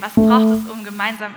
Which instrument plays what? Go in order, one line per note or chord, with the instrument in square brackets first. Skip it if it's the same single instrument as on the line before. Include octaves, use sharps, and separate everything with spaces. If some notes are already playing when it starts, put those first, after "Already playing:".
[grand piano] A3